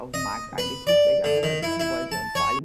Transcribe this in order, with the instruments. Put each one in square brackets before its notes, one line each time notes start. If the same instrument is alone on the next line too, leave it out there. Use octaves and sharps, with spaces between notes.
[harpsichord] D#5
B4
D5
D3
D#3
E4
E4
A5
C#5